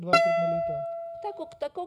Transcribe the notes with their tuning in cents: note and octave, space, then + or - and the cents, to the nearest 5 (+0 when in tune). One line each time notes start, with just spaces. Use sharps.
E5 +35